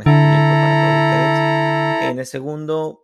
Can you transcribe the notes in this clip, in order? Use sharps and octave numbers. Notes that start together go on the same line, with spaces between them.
D3 E4 A4 A#5